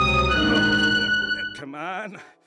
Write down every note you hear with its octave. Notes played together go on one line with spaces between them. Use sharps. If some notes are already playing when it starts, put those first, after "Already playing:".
Already playing: C#2 C3 F#3 D#6
A#1 G#2 D#3 F#6